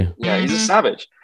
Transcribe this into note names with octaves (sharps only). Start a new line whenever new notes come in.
F3
F#3
A3